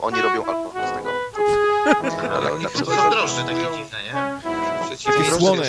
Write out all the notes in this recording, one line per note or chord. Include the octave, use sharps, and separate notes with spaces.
F#4
E4
G#1 G#2 G#3 B3 F#4
B4
G#4
G#1 G#2 E3 G#3
B4
G#4
E2 E3 G#3 B3 E4
C#4
G#2 F#3 B3 E4
G#4